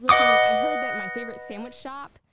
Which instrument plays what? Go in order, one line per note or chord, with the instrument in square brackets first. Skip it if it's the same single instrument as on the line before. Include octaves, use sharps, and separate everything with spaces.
[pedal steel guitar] B4 D#5 F#5 D6 D#6